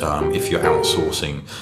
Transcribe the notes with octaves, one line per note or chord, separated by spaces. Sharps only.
G4
F#4 G4 A4 A#4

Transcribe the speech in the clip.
um, if you're outsourcing